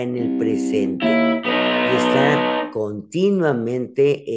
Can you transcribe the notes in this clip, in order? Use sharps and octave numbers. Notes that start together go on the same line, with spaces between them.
C2
D#2 E4
B1 B3 D#4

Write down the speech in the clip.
en el presente. Y está continuamente